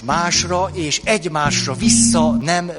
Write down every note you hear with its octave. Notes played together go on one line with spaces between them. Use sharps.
G3 D#4
F2 D3
E3
A#2 F#3
E1 A#3